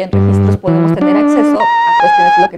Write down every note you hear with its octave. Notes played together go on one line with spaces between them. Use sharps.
G2
E3
D4
A#5
G#5